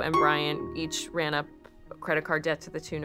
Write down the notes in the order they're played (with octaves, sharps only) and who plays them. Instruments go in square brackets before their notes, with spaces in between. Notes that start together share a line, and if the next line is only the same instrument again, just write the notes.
[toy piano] F4 G4 [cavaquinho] C#6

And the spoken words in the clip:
and Brian each ran up credit card debt to the tune